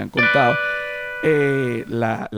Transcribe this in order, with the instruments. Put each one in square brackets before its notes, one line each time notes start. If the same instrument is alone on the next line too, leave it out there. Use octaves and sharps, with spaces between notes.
[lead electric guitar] B4 D5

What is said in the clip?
han contado eh, la,